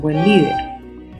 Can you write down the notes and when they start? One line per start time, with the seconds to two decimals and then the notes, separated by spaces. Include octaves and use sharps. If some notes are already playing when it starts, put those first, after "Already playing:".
0.13 C#4 G4 G5